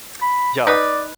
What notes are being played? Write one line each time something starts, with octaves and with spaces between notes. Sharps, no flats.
B5
D#4 B4 D5